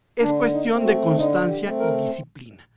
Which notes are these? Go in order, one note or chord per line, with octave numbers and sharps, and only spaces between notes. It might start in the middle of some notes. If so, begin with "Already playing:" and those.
D3 D4
D#4
A3 C4
F#4
D3 D#4
G4
A3 C4
A#4